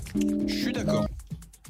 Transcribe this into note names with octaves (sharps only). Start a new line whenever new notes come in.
G#3 D4 F#4
C4 E4
C4
D#3 G#3 D#5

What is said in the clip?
Je suis d'accord.